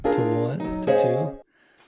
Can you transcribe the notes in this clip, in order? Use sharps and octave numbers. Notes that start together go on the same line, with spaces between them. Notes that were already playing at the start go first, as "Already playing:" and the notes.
C4 D4 F4 G#4 A#4
F#3 D#4
C#4 G#4 C5 C#5 D#5 F5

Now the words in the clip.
to one to two